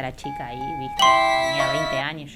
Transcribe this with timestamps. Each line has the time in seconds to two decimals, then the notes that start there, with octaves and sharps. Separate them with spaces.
0.24 G#5
0.61 G#5
0.99 E4 G5 C6 D6 B6 C7 F#7
1.59 D#5 F5 C#6